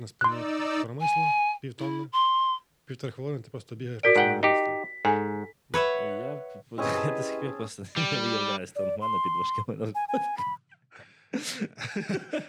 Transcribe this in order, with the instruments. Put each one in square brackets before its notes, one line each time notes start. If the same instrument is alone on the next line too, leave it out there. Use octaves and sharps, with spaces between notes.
[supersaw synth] D#4 D5 E6 [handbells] C6 F#6
[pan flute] G#5
E4
C6
[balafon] F#4 A#4 D5 [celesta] B6 D7
[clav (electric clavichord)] G#2 F#5 G5
[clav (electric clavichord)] D#4 G4 [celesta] B6
[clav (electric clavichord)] G#2 [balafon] A4 G#5
[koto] B4 C#5 E5 F#5
[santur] C4 C#4 G#4 [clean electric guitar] E4 G4 B4 [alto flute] D#5
[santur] G#4 A5
[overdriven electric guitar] G3
[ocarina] D5
C6
G#5
G#5
B5